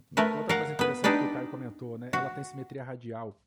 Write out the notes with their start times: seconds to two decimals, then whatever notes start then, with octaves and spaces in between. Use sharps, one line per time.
0.17 A3 A#4 B4
0.49 A#4 F5 F#5
0.79 B3 B4
1.04 D4 D#4 G4 B4 D5
2.13 F#4